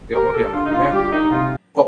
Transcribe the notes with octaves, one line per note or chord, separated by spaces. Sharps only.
G4 A#4
A4
D3 F4
D#4
F4
G3 G4
D#4
C3 F4